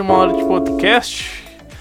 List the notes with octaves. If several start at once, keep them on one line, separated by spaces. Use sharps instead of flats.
C#4 E4 F4 G#4 A4